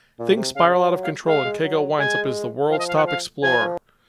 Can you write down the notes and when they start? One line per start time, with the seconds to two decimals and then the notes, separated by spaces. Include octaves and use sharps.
0.19 A#2
0.37 C3
0.55 C#3 F5
0.73 F#3
1.03 F5
1.26 G#3 F5
1.45 G#3
1.63 F#3
1.99 G#3 G#5
2.70 F3 F5
2.79 D#5
2.88 F5
2.97 F#5
3.06 F5
3.42 F3 G#5
3.60 F3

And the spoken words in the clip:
Things spiral out of control, and Keigo winds up as the world's top explorer.